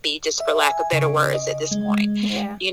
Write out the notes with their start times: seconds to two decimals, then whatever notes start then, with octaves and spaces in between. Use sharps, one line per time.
0.40 E5
0.62 G#5
0.93 C#3
1.34 D#5
1.71 G#3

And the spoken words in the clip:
be, just for lack of better words at this point. yeah. You